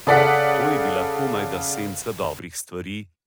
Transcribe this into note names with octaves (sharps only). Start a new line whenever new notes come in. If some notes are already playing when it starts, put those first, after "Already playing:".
C#3 A4 D5 F#5 B6